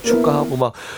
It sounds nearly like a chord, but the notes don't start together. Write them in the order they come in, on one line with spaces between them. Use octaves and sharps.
A#3 A#4 B3 E4